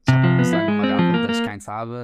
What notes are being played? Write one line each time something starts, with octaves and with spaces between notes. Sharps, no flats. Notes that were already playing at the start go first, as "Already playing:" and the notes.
C3
F3
B3
E4
G#3
C4
F3
A#3
A#3